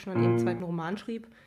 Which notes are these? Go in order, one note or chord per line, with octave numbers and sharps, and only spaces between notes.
A#2